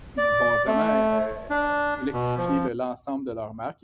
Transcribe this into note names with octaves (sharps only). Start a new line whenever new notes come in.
D5
A3
D4
B2
F3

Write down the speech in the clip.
ils vont vraiment électrifier l'ensemble de leurs marques.